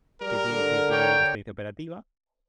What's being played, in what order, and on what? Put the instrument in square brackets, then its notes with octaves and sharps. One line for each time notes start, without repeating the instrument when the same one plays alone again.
[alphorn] G3 [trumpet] A#4
[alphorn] D3
[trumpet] C#5 [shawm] G5